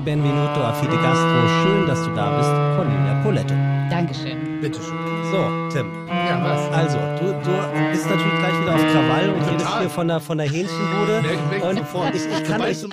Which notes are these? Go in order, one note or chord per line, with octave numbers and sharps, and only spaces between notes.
D3
E3
D3
C#3
C#3
D#3
E3
F3
D3
D3
D3
D#3
E3
D#3
D3
E3
D3
D#3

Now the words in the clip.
benvenuto a Fite Gastro, schön, dass du da bist, Cornelia Poletto. Dankeschön. Bitteschön. So, Tim. Ja, was? Also, du, du bist natürlich gleich wieder auf Krawall und Total. redest hier von der, von der Hähnchenbude. Merk, merk und sofort. ich, ich, kann Sobald euch, es zum